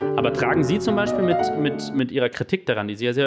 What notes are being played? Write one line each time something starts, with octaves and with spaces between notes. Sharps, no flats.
D3 G4
F1
F#3
F1
F#3
B1
B1 D#5
D5
F#3 D#5
F5
A3 F#5
D3
A3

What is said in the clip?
Aber tragen Sie zum Beispiel mit, mit, mit Ihrer Kritik daran, die Sie ja sehr